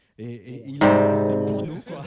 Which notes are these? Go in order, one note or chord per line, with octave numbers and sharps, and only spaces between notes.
G#2 C3 G3 C4